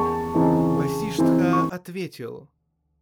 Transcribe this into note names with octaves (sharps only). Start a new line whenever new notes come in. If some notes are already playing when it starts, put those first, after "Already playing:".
Already playing: E2 A5 C#6
C#3 E3 C4 D#4
C#3
E3 C4 D#4
C#6